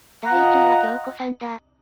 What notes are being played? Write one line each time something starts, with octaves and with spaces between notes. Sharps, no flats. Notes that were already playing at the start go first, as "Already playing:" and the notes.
F4 D#5 F#5 A#5